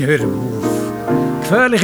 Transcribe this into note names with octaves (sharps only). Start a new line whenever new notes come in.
D3 G3 C4
A#2 G#3 D#4
C3 D#3 A#3 D4 F4